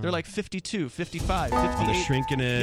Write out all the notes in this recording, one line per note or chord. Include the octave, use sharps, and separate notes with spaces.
B3 D#5 G#5 A5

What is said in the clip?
They're like 52, 55, 58. Oh, they're shrinking it.